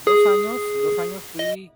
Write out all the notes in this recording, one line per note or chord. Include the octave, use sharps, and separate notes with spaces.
G#4
D#5